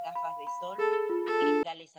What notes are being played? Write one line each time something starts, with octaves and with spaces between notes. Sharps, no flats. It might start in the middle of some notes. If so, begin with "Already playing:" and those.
Already playing: F5
B5
B5
G#4 A4
F4
A4
D4